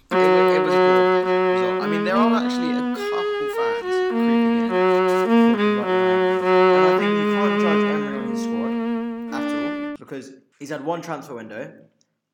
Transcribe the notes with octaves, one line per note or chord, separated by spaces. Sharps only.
F#3
F#3
F#3
G#3
A#3
B3
G#4
A#4
F#4
A#3
F#3
A#3
G#3
F#3
F#3
G#3
A#3
D4